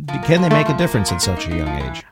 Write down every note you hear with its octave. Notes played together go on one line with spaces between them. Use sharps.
F3
A#3
F3
F3 A3
F3
A#3
F3
A#2
A#3
D#4
D#4
F3
E3